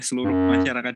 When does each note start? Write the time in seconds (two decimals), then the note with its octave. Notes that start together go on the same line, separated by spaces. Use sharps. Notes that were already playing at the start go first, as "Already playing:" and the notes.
0.24 G2
0.30 F#2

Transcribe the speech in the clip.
seluruh masyarakat